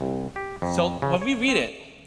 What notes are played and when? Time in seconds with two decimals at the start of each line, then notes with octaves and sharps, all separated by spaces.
0.01 C2
0.36 G4
0.62 F2
1.02 C#3
1.21 C#5
1.48 C4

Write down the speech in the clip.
So when we read it,